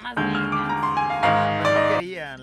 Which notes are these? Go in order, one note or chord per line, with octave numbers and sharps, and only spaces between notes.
D#2 D3 G#3 G6
F6
D6
A#5
C6
G#5
F5
G#2 D#3 G#3 D#4 F5
D5
D#5